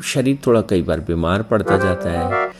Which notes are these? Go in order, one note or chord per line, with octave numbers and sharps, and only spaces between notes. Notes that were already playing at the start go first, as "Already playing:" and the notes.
E3 F3 F4 G4 A4 B4
G4 C5 G5
G3
B3 C4
F#4 A#4 D5 E5 F5